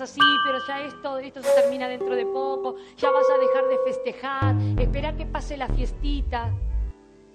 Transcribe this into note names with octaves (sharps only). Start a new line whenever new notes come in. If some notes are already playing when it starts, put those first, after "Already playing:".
D6 G6 F#7 G7
C#5
G4
B4 C5 C#6
G#2
F1
D1
E1
G#1
D2
G2
G#1
G#1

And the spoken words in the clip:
así, pero ya esto, esto se termina dentro de poco, ya vas a dejar de festejar, espera que pase la fiestita.